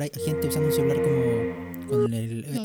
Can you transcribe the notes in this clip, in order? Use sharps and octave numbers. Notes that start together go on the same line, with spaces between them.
F2 F3 A#4
G#4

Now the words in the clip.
ahí, gente usando un celular como con el,